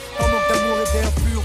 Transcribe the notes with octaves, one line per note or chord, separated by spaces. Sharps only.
D5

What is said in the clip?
Par manque d'amour et d'air pur.